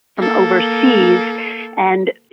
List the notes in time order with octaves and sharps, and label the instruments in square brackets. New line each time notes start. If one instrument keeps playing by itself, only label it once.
[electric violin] A#3 A4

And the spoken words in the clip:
from overseas. And